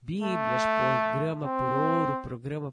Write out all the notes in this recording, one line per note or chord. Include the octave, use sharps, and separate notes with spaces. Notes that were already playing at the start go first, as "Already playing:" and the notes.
A3
C4